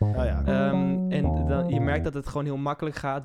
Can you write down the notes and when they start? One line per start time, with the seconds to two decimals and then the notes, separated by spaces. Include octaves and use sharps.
0.01 G#2
0.17 C#2
0.48 G3
0.73 F#3
1.24 D#2
1.56 F3
1.72 A#2
1.84 E2